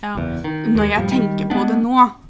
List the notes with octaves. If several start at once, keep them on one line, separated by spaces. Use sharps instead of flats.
F#1 E2
D#3
D#2 G#3
F2 A2 F3 G3
D#3 G3
G#3 A#3 B3 D4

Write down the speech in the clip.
Ja. Når jeg tenker på det nå,